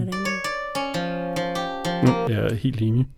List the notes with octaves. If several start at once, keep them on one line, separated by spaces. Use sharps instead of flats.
D5
C#5
D5
C#4
F3
F3
G4
F3
A#3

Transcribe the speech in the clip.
og det andet. Jeg er helt enig.